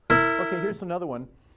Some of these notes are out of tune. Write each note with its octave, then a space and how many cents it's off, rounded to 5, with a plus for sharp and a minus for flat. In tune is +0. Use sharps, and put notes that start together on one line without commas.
E4 +0 A#4 -30